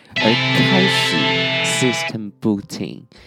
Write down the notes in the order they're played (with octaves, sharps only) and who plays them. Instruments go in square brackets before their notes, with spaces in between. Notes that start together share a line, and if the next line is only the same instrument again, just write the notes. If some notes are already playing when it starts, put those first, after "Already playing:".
[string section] C3 A4 [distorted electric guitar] E5 G#5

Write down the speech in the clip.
而开始 system booting，